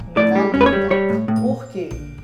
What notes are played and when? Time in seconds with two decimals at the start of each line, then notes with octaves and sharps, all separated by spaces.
0.17 A2 D5
0.35 G3
0.54 C#4
0.61 B4
0.66 C#5
0.73 G3
0.90 G3 C#5
1.10 A2
1.28 A2